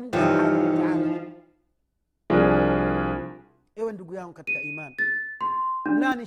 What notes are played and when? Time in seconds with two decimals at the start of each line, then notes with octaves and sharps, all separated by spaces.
0.13 G2 C3 E3 F3 D#4 C#5 G5
2.30 C2 F3 D4 G#4 A#4
4.47 D#7
4.99 A6
5.41 C6
5.86 D4